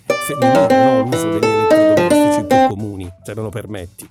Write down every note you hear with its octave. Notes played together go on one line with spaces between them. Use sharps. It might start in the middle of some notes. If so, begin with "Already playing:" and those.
D5
C4
F#2
C4
E3
A4
D#4
F3
D4
C4